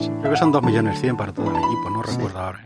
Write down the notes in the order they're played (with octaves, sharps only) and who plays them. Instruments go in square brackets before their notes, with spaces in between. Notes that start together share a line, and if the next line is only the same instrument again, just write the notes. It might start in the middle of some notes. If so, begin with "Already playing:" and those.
Already playing: [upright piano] A2 E3 D4
E5
F#5
B5
D3 F#3 A3 A5
E3 B3 D4
B5
A5
B5
B2